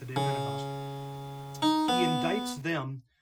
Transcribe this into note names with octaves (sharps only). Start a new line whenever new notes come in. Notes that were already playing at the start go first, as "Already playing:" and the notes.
C#3
D#4
B3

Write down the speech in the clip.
the day of Pentecost. He indicts them